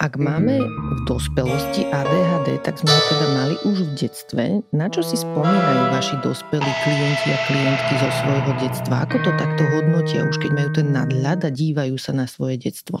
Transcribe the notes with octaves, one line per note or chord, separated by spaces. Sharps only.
D#3
A2
D#6
D2
A#3 C#4
C#5
A4 B4 D5 D#5 F#5
E3
G3 C#5 E5 F5 B5 E6
B1 E5
D#3 D#4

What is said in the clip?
Ak máme v dospelosti ADHD, tak sme ho teda mali už v detstve. Na čo si spomínajú vaši dospelí klienti a klientky zo svojho detstva? Ako to takto hodnotia, už keď majú ten nadhľad a dívajú sa na svoje detstvo?